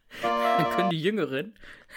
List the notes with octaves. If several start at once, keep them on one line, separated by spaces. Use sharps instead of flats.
A#3 F4 D5
E5
D5